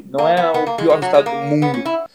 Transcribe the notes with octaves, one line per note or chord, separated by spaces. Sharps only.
A#3
B3
B3
A#3
G#3
G#3
F#3
G#3
A#3
B3
C#4
E4